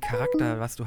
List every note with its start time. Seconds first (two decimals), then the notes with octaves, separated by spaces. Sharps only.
0.03 G#5
0.13 B4
0.24 B4
0.34 D#4